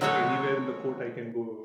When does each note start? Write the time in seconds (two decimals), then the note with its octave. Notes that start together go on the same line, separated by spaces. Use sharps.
0.01 F#3 G#3 A3 F#4 A4 C#5